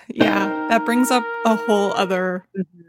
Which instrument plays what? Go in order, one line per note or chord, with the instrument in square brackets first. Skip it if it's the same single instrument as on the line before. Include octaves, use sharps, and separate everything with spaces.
[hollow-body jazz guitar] D#4 C5 G5 [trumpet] A#4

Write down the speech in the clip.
Yeah. That brings up a whole other mm-hmm.